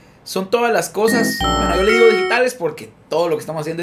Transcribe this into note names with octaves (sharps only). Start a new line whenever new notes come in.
B1 E3 G#3 C4 A#6
A#1 F#2 C#3 D4 G5 E6 G7
F#4 F6 C#7